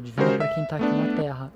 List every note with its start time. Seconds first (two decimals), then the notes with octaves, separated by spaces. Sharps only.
0.17 C#3 G#3 F#4 G4 A#4 C5
0.40 E5
0.79 A3 B3 D4